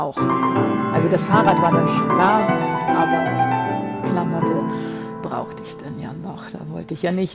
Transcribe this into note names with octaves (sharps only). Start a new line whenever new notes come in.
C3 F#3 C4 E4 D6
C6
C6
A2 G3 D4
A2 E3 G3
A2 E3 B3 D4 B5
A5
B5
C3 E3 A3 D4 D6
D6
F#3 B3 E4 C6
A5
F#5
E5
E3 B3 E4 F#5
A5
B5
F#3 C4 E4 G5
G5
E5
B2 F#3 C4 E4 F#5
G5
A5
A2 G3 D4
C3 F#3 A3 C4
E3 A3 C4 E4 B5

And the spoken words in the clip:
auch mein. Also das Fahrrad war dann schon da, aber Klamotte brauchte ich dann ja noch. Da wollte ich ja nicht